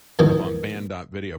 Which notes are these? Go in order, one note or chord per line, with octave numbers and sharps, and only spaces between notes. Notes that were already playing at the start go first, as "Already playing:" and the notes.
F2 G#2 D#3 E3